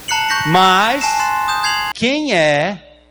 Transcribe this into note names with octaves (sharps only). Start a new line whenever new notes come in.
A5 A#5 F#6 C7 C#7 F#7
C#6 G6 A#6 B6 C#7
G#5 A5 F#6 C7 E7
C6 F#6 A6 C7 E7
D#6 G6 E7
G6 G#6 C7 F7 F#7